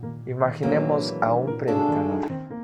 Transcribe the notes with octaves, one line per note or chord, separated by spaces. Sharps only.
E3 F#3 G#3 A#3 B3 D4
G#3 D4 F4 F#4 G#4 A4